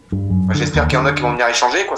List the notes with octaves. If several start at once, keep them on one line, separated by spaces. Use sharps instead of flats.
G2
F#2
D3
D#2
D3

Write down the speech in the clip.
J'espère qu'il y en a qui vont venir échanger, quoi.